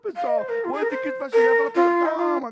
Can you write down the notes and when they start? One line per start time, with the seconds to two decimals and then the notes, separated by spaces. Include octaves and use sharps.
0.16 F5
0.27 D#5
0.38 C5
0.49 A#4
0.64 F4
0.73 G#4
0.82 A#4
0.91 C5
1.33 A#4
1.75 F4
2.05 D#4
2.17 F4